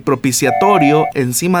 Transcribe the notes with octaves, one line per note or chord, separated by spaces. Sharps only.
D5 F5 F#5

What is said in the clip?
propiciatorio encima